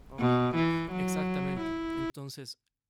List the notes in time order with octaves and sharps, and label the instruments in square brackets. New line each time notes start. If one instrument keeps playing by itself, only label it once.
[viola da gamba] B2
E3
F#3
E4